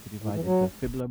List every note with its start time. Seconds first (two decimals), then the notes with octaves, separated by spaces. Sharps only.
0.22 A2
0.33 E3
0.44 F#3